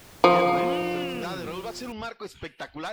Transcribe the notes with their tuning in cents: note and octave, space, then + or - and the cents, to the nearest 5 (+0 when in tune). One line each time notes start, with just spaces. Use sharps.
F3 +15